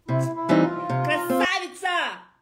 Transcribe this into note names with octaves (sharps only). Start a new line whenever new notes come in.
C3 E4
E4
E3 G3 C4 D#4
F4
C3
C4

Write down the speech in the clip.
Красавица!